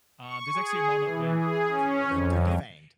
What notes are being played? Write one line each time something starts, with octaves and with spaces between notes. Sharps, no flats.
C#6
G#4
E3
G#4
C#4
F2